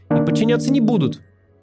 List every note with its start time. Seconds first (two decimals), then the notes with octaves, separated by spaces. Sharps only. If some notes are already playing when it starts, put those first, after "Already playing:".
0.10 D#3 A#3 D4